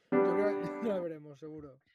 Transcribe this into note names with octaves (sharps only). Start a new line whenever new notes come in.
G3 B3 D4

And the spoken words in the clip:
Yo creo que no la veremos, seguro.